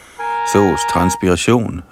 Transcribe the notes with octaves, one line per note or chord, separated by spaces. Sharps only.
A#4 G#5 A#5